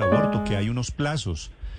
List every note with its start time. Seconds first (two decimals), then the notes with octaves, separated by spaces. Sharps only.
0.02 C#5
0.12 G#3 D5